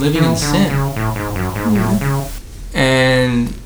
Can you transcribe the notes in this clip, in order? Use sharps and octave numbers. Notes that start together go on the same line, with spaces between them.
E3
D3
C#3
A2
G#2
F#2
G#2
A2
C#3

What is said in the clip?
living in sin." Hmm. And